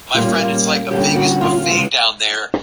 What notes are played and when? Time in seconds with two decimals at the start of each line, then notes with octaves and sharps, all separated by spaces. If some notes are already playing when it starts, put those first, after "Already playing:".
0.14 A#2 G3 A#3 C#4 F4
0.90 D3 G3 A#3 C#4 G4
1.16 F#4
1.41 F4
1.68 C#3 E3 G#3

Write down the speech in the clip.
My friend, it's like a Vegas buffet down there.